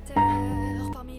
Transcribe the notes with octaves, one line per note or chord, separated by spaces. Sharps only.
G2 A#5